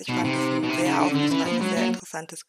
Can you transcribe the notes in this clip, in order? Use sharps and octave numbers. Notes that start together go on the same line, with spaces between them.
B2 D#4
C3
B2
C3
C#3
D3 D4
C#4
D3
D4
E3 C#4
F3 A#3
F#3 G#3
F#3 A#3